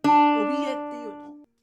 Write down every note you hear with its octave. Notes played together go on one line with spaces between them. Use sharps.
D4